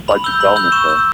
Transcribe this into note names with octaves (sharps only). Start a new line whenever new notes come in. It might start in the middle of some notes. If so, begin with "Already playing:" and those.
B5 F#7
E6 G6 G7
B5 F#7
E6 G6
C#6 E7
E6 G6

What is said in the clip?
Padical nessa